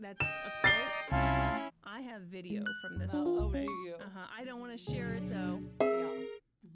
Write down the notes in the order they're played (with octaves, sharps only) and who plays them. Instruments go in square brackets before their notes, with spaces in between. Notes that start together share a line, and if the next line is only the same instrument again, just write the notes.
[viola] D#5 G5 [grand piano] E7
[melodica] D5 A#5 [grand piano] A6 C7 G7
[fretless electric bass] C2 [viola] C#4 E4 [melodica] F4 F5 A5
[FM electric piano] G#3
F#6
F#2
D4
F4
C2
C#4
C#6
[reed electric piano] D2 B2 G#4 [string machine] F#3 D4
[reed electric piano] C4 [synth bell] G#4 [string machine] A#4 [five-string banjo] E5